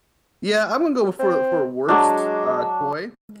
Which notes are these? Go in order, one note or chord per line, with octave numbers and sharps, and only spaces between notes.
C4
F#3 G#3 D4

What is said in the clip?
Yeah, I'm gonna go for for worst uh toy,